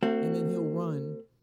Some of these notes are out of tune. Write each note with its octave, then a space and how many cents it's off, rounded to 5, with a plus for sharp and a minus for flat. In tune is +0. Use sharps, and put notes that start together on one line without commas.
A3 +45 C4 +0 F#4 +15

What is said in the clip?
And then he'll run